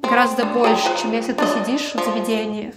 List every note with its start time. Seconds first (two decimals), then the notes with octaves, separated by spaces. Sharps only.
0.04 C4
0.43 D3
0.64 G#4 G5 A#5
0.86 F3 B4
1.38 D4 D5 D#5
1.98 F3